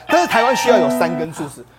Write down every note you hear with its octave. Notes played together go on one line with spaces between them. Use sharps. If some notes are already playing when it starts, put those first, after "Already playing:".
F4 D#5 A5
G5 A5 A#5
B3 E5